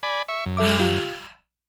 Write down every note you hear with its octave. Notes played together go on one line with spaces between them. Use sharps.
D5 G#5 B5
E5 C#6
F#2
A4 E5 D6
F4 G4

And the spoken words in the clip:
Ah,